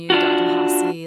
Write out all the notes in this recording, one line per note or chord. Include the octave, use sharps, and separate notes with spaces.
D4 F4 F#4